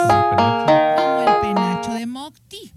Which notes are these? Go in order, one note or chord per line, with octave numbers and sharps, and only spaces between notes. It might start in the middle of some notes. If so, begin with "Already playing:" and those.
Already playing: F4
G#4
A#3
D#3
F4
G#4
A#3